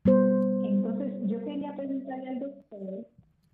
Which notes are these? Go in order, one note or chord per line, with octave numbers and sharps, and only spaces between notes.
G3 B3 C5